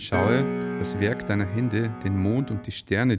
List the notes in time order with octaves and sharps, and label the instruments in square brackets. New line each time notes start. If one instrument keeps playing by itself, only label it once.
[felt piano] B2 F#3 G#4 G6 C#7